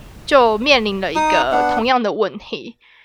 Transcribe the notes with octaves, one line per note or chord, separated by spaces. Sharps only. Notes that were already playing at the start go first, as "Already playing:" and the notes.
D#4 D#6
B3 D4 F#5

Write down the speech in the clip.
就面临了一个同样的问题：